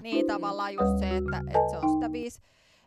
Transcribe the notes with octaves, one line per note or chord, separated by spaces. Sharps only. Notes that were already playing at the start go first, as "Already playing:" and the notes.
D4 E4 F#4 B4 C5
D2 G3 B4 C#5 F#5 D#6
F#4
C#3 F6
A4 B4 D#5 G#5 A5
D#4 G5 C6